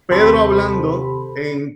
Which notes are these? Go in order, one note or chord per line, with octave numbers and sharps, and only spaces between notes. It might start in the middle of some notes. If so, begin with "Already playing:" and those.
D#2 C3 G4 A4 C5 B5